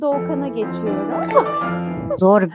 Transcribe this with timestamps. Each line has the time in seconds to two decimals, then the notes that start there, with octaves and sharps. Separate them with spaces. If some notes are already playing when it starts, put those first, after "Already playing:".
0.12 F2 A4
0.36 E3
0.62 F2 C4 C5
0.86 E3 D4 D5
1.11 F2 E4 E5
1.28 A4 A5
1.37 E3
1.45 D5 D6
1.61 F2 F5 F6
1.86 E3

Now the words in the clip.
Doğukan'a geçiyorum. Zor